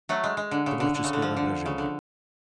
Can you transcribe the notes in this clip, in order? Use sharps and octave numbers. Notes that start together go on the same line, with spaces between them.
F#3 A3
G#3
G#3
D3
C#3
D3
D3
C#3
D3
F3
D3
C#3
D3